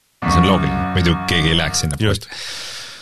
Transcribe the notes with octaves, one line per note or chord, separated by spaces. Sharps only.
C2 F#2 C#6 B6